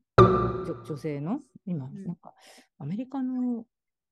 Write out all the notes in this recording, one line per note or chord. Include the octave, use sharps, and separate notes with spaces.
B1 A#2 F#4 D6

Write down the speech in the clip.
あの、女性の、今、なんか、アメリカの、